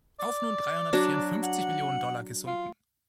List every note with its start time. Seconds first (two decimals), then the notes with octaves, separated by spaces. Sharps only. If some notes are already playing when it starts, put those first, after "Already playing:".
0.20 D5
0.93 F#3 D4
1.43 F#5
2.47 F4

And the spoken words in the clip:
auf nun 354 Millionen Dollar gesunken.